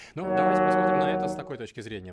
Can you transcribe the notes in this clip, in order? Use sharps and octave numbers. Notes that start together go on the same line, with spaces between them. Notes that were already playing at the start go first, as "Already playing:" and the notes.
D#2 F#3